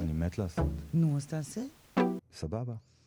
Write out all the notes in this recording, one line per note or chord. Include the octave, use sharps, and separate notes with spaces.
D2 C#3 E3
F#3 B3 E4 G4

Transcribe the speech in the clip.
אני מת לעשות. נו, אז תעשה. סבבה.